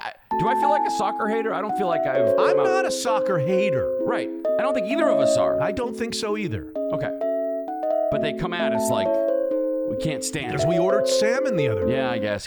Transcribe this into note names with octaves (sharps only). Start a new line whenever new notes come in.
A3 C4 F#4 A4 A5
A5
G#5
C4 E4 A4
C#4 F#4 A4
C4 D#4 F#4 F#5
E5
C#4 F#4 A4 C#5
C5
A4
C5
C4 E4 G#4
C4 D#4 A4 C5
C5
C4 F#4 A4 C5
C4 E4 G#4
C4 F#4 A4 D#5
A3 C#4 E4 E5
D#5
C#5
D#5
C#4 F#4 A4
A3 C4 F#4 A4
D#4 A4
C#4 G#4 D#5
C#4 F#4 A4 E5
D#4 A4 F#5
D#5
E5
A3 C4 F#4 A4
A3 C4 F#4 A4 E5
A5
E5
C#4 E4 A4 C#5
C5
D#4 A4 C5
C4 D#4 A4
D#4 F#4 A4 F#5
E5
C#5
C4 F#4 A4 C5
C5
C4 E4 G#4 C5
A4
A3 C4 D#4 C5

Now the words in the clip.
I, do I feel like a soccer hater? I don't feel like I've. I'm come out- not a soccer hater. right. I don't think either of us are. I don't think so either. okay. But they come at us like we can't stand Because it. we ordered salmon the other day. yeah, I guess.